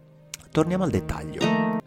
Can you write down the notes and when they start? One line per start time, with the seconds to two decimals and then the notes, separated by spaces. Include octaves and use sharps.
0.53 D2 D#3
1.41 D#3 F3 A3 A#3 D#5 A#5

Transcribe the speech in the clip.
torniamo al dettaglio.